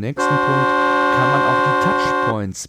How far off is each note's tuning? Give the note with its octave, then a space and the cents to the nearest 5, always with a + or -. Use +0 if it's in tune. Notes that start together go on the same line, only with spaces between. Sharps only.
D4 -35 F#4 +0 C5 +0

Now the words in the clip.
nächsten Punkt, kann man auch die Touchpoints